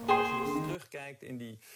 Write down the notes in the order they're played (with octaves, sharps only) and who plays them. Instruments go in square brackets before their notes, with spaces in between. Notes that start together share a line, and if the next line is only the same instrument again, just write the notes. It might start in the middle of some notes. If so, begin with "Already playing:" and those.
Already playing: [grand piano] A#3
[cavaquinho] G#4 C5 G5 C6
[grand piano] D3
D#3